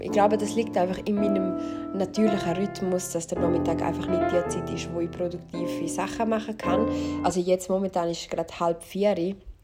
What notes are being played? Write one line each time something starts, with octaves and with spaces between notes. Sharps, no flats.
A2 F3 G#3 D4
G#2 G#3 B3 D4 E4
E4
C3 E3 G#3 F4
F2 C3 F3 B3 D4 G#4
E4
F4
G#4
E2 C3 E3 B3 A4
B2 G#3 D4 C5
F2 D3 G#3 B3 D4 C5